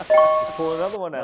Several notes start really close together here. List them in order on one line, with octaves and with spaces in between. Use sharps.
D#5 G5 C#6